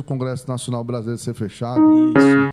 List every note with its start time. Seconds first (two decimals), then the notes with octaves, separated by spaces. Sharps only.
1.76 D#4
2.15 C#3